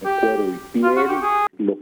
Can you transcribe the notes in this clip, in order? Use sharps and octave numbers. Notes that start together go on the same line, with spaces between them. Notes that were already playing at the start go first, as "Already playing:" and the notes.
G4
F4
F#4
G4
G#4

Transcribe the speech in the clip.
de cuero y piel, lo